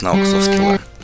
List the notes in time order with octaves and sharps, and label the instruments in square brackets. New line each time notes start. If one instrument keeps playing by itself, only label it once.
[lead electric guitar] G3